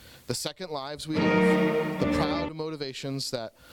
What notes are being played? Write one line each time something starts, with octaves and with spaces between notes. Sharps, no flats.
D#3 F#3 A3 D#4 A#4
D#2 D4